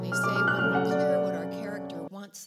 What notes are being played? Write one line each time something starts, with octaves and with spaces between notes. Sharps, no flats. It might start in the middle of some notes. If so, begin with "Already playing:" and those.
Already playing: B2 F#3 A3
F6
D6
F6
F#6
C#3 F#3 A3 F6
F#5
D5